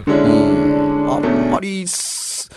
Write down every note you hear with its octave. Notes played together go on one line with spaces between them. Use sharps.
D3 G#3 C#4 D4 E4
D4
D4
E2 B2 A3 C#4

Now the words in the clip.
うんうん。あんまりす、